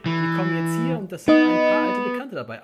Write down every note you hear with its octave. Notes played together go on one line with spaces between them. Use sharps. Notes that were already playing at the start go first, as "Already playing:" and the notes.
E3
B3 D#4 D#5